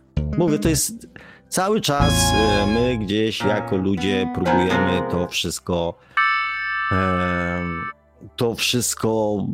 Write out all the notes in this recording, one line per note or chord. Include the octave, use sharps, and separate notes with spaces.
D2
G#3
G#3
C2
A1 E2 C#4 F4 G#5
A#2 C#4
B3
D#3 B3 E4 C5 G#5
C3 F3 G#3 B3 A#4 C5
D6 E6 G6 A6 C#7 F#7